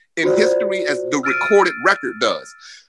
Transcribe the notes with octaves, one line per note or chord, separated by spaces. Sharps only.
F4 F#4 C5 D5
E6 F6 A6 D7 D#7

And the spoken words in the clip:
in history as the recorded record does.